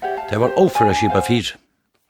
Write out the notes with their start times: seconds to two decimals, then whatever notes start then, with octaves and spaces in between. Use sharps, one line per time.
0.02 G4 C#5 E5 F#5
0.17 F5 A5
0.43 G4 C5
0.75 D5 G#5
0.90 D4 G#5
1.08 C5 F5 F#5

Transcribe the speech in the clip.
det var ofra kipa fire.